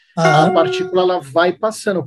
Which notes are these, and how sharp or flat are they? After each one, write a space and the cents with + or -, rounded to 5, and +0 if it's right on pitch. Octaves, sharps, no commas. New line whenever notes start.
F#4 +0 F5 +25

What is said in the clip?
uhum. a partícula ela vai passando.